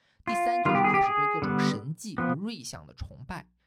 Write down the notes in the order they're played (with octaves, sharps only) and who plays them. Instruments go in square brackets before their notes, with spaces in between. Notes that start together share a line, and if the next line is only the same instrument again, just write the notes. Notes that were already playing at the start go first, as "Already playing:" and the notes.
[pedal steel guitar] F4
D#3 G3 B3 F4
G4
G#4
G4
G#4
D3 G3 B3
F3 B3